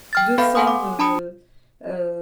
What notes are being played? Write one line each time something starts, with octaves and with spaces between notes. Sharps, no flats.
G5 F6 A6
B3 A4 B4 F5 B5 G6
A4 F#5 G#5 C6 D#6
D6
D4 A5 B5 D#6 C#7